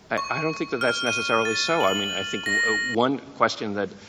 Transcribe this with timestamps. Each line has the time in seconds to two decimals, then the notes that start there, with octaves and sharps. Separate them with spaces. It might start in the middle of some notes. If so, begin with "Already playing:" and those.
0.18 C#6
0.81 F6
1.07 D#7
1.45 A6
1.81 F#7
2.46 A#6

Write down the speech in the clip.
I, I don't think that that's necessarily so. I mean, I think w- uh, one question that